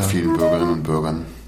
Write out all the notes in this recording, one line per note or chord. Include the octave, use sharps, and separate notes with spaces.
E4
D#5
F4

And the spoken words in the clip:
bei vielen Bürgerinnen und Bürgern.